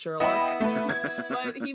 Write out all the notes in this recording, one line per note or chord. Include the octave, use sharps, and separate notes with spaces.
B3 E4 D#5 G5 B5
A3 B4
G#6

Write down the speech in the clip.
Sherlock. but he